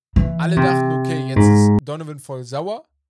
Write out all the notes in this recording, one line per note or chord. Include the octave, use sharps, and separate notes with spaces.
E3
C3
G#2